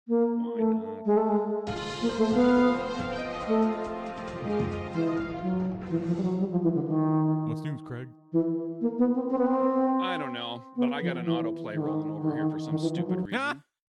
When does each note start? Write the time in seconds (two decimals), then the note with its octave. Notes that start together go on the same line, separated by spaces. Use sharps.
0.08 A#3
0.56 A3
1.05 G#3
1.17 A3
1.29 G#3
2.02 A#3
2.18 A3
2.34 B3
3.48 A3
4.45 G#3
4.93 E3
5.42 F#3
5.90 E3
6.06 F3
6.17 G3
6.23 F#3
6.39 G3
6.51 F3
6.63 E3
6.75 D3
6.88 D#3
8.33 E3
8.81 A#3
8.98 B3
9.14 C4
9.30 C4
9.38 B3
9.47 C4
10.76 B3
11.01 F3
11.24 E3
11.73 D#3
11.81 D3
11.87 D#3
12.21 D#3
12.29 D3
12.37 D#3
12.70 D#3
12.82 E3
12.95 F3
13.07 F#3